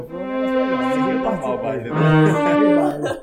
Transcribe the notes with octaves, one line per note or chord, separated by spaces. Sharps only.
C4
D#3
D4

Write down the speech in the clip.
Foi, foi um negócio legal. Seguiu normal o baile, né? É, seguiu baile.